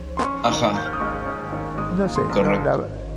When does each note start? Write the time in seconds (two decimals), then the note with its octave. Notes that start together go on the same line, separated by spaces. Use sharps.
0.17 C6
0.24 C#4 C#6
0.49 D#3
0.75 D#2 G6
0.86 F6
0.93 D#6
1.00 G#3 C#6
1.26 C#4
1.52 D#3
1.78 G#3 D#6
2.03 A#2
2.16 C6
2.29 C2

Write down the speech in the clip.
Ajá, No sé, no, la,